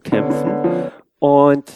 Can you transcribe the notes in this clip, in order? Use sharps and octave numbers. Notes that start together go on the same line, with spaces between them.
D3 B3
C#4
D3 B3
D3
F3 C#4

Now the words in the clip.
kämpfen. Und